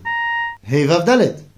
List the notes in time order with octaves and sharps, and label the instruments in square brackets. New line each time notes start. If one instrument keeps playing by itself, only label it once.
[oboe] A#5